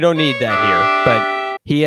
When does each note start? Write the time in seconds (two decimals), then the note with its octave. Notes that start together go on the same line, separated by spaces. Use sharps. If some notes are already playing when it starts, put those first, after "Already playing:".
0.16 C#5
0.49 D4 G4 E5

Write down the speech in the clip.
don't need that here, but he